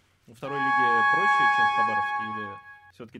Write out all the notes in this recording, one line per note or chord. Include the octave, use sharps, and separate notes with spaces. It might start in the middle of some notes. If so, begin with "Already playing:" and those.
G#5 C#6